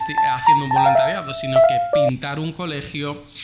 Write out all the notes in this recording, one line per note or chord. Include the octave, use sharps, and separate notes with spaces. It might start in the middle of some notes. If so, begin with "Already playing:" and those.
Already playing: A5
A5
A#5
A5
G5
F5
E5
E5
F5
D5